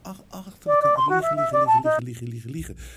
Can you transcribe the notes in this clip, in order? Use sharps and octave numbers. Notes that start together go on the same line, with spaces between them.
D5
D5
C6
F#4
E5
E5
D5
A5
D#4